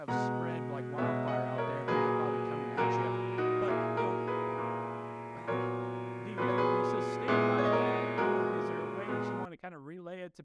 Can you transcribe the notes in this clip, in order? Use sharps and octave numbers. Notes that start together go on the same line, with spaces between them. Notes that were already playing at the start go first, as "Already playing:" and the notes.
B2 G#3 B3 F#5 A#5
B2 G#3 B3 C#5 E5
D#5 F#5
A#4 C#5
A#2 F#3 A#3 G#4 B4
A#2 F#3 A#3 F#4 A#4
D#4 F#4
A#2 A#3 E4 G#4
F#4 A#4
G#4 B4
A#2 A#3
A#2 F#3 B3 A#4 C#5
A#2 F#3 B3 B4
C#5
G#4 B4
A#2 G#3 B3 E4 G#4
C#5
D#5
A#4 C#5
A#2 G#3 B3 F#4 A#4
A#2 G#3 B3